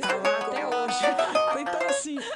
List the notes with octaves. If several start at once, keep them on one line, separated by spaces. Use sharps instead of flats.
B4
C3 C5
G#3 C#5
B3
D#3
B3
B3
F#3 D5
B2 E5
D3 D#5
A#3
F3
F3 C5
C#5